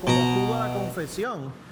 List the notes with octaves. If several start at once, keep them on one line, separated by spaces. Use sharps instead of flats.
B2 A#5